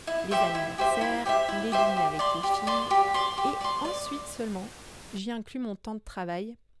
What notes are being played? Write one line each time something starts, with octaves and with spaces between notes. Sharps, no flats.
E4
G4 C5 E5
E4
G4 C5 E5
E4
G4 C5 E5
E4
G4 C5 E5
G4
D5 C6
G4
D5 C6
G4
D5 C6
G4
D5 C6
D5